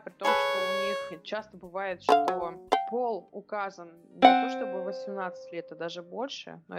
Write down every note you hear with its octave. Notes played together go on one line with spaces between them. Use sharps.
G#4 A4 B4 C#5
D3 F#4 F5
F#3
F5 G5
C4 F#5